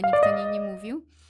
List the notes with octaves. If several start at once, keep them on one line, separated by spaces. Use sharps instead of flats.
F5
D5
D#5